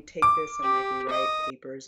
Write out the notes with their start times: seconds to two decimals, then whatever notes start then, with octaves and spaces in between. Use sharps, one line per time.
0.22 D6
0.63 G4
1.10 D#5